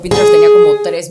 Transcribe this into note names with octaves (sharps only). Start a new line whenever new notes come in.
G#4